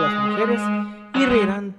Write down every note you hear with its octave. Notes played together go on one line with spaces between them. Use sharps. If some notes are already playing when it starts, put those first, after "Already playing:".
Already playing: G#3
F#3
G#3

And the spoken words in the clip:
las mujeres y reirán